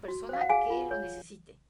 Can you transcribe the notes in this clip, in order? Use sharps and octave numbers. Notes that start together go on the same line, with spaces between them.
F#4
C5 F5
F#5
G#4 F5 G#5
F4
C#5